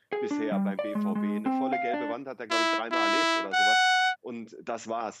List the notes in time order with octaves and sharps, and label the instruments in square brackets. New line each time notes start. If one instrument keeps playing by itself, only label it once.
[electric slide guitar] G#4
D4
G3
D5
G#3
G#3
C4
F5
D4
[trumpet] E4
E4
F#5